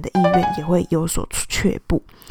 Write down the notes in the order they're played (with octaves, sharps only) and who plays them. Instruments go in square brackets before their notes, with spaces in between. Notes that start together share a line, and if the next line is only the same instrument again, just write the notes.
[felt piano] G5
D5
F#5
G#5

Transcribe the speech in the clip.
的意愿也会有所却步，